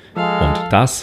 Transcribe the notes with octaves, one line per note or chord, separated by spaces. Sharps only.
F3 G#3 A4 F5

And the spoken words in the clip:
Und das